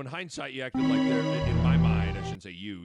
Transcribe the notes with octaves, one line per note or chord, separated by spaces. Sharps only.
D#3 C4 C#5 B5
E1 A#2 E3
G4